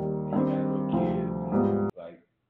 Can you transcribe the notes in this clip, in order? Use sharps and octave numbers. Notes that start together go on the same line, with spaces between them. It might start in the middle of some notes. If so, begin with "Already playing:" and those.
Already playing: D#2 D#3 G3
G2 D#3 G3 C4
D2 C3 F3 C4
G#2 G3 B3 F4